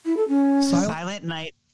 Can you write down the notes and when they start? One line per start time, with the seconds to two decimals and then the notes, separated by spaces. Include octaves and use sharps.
0.05 E4
0.17 A4
0.28 C#4